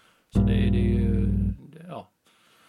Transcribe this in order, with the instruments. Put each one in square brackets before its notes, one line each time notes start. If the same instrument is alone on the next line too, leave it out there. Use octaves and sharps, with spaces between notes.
[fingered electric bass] A#1 G2